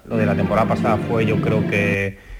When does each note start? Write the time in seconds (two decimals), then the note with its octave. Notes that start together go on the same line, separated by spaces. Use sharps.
0.08 G2 E3 A#3 G4
0.38 G2 E3 G3
0.66 G2 F3 A3 F4
0.94 F2 D3 G3
1.23 E2 D3 G3 E4
1.51 A#2 F3 A#3 E4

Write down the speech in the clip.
Lo de la temporada pasada fue yo creo que